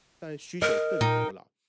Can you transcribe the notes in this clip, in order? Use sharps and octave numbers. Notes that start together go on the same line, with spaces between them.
A#4 D#5
A#2 D#4 G5